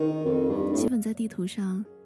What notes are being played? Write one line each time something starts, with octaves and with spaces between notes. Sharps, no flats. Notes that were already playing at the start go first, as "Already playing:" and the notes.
Already playing: D#3
F2
G2
A2